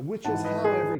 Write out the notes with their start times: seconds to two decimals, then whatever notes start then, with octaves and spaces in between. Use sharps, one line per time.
0.24 G#1 G#2 E3 F#5 A5
0.45 B4 D#5
0.64 G#4 B4